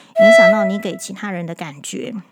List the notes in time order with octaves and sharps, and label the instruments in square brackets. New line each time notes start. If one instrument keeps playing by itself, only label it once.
[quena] E5